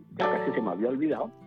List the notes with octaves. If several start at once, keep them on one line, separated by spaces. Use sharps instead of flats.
F#3 A4 D5